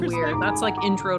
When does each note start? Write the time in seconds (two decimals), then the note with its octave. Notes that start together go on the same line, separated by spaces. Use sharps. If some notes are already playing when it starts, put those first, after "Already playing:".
Already playing: A#1 A#2
0.13 B5 D#6
0.32 G#1 G#2 D#3 A#5 D6
0.48 G#5 B5
0.62 F#5 A#5
0.77 A#5 D6
0.92 D3